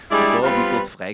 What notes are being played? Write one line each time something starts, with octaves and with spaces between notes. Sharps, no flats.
G3 G#3 D4 E4 G#4
G3 B3 C4 F4 B4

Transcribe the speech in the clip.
Und da habe mich Gott frei